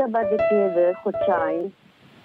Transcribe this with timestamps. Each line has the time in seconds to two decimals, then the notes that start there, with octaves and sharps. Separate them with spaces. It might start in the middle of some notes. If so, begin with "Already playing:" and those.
0.23 D5
0.39 E5
1.14 E5
1.21 D5
1.33 B4
1.38 C#5